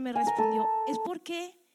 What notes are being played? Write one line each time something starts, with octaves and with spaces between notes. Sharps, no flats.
G#5
A#4
A4